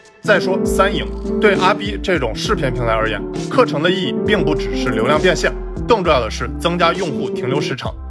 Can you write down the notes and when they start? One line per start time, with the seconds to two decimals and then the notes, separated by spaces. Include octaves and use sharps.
0.24 E3
0.34 G3
0.42 B3
0.51 A3
0.60 G3
1.24 G3
1.29 A3
1.37 G3
1.46 F#3
1.55 D3
2.33 E3
2.44 F#3
2.56 E3
2.69 F#3
2.80 E3
3.01 D3
3.19 F#3
3.35 E3
3.53 D3
3.70 E3
3.87 F#3
4.05 A3
4.16 G3
4.28 F#3
4.39 G3
4.71 C4
4.81 B3
4.90 A3
4.99 G3
5.09 F#3
5.77 E3
6.47 D3
6.82 F#3
7.08 A3
7.16 G3
7.33 F#3
7.46 F#3
7.50 E3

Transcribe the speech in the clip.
再说三赢，对阿 B 这种视频平台而言，课程的意义并不只是流量变现，更重要的是增加用户停留时长。